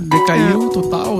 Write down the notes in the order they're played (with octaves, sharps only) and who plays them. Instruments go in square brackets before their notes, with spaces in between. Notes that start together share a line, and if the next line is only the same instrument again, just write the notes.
[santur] F#3 [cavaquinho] B5
[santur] B3 D#4
F#3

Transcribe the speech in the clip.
Decaiu total,